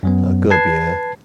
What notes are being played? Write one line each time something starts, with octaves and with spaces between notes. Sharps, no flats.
F#2 F#3 B3
B4 A5 G#6 C7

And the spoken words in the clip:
呃个别、